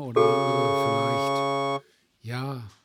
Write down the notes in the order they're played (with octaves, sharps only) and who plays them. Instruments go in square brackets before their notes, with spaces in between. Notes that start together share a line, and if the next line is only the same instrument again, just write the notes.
[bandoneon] C#3 C#6 [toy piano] F#4 G#4 A4